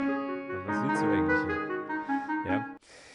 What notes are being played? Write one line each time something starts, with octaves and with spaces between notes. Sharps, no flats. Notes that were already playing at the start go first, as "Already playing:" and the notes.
Already playing: C#4
G#4
F#4
F#4
G#3 D#4
D#4
D#3
D#4
B4
G#4
F#4
D#4
C#4
D#4
C#4